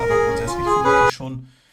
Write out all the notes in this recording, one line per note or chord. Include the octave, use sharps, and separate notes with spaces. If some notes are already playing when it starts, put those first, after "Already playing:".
Already playing: A#4
G#4
C#4
F4
G#4
C#4 G#4 B4